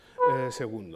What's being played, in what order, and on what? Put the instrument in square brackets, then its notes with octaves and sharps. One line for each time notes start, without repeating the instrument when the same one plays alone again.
[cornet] B4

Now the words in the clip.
II.